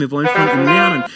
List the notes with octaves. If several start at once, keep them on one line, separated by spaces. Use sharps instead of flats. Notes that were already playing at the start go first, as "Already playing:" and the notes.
B3
G3
B3
F3
F4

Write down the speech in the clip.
Wir wollen von ihm lernen.